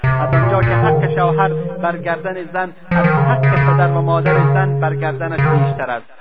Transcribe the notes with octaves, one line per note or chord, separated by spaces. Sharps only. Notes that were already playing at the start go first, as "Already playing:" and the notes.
C3
C3
A#2
A#2
D#3
C#3
D#3
F3
F#3
F3
C#3
D#3
F3
F#3
F3
F#3
F3
F3
D#3
C#3
C3
C#3
C#3
D#3
C#3
C3
C#3
C#3
D#3
C#3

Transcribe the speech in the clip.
از آنجا که حق شوهر بر گردن زن از حق پدر و مادر زن بر گردنش بیشتر است.